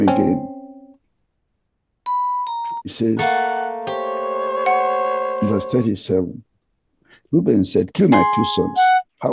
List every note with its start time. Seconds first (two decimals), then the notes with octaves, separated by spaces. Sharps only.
0.08 C4 C#4
2.06 B5
2.47 A#5
3.19 A3 A#3 F#5
3.87 G4 C5 C#5
4.66 F#5
8.12 G#4 C6
8.76 F#5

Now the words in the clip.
again. He says, verse 37 Reuben said, Kill my two sons. How